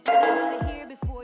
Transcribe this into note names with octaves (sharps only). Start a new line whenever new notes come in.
F5
E3